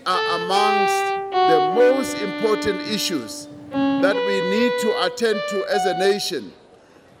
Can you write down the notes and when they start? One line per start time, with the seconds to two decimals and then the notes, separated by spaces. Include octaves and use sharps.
0.14 A4
0.53 G4
1.33 F#4
1.73 D4
3.73 C#4
4.12 B4
5.32 D5
5.71 F#5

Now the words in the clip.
are amongst the most important issues that we need to attend to as a nation